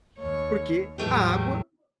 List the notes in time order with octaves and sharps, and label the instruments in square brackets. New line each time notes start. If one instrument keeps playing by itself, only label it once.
[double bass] D#2 [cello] C#5
[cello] E2 F#3 [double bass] A2 [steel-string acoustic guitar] G3 A3 G4